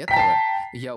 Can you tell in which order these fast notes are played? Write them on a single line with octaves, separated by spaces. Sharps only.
B6 G5 A#5 A5 C7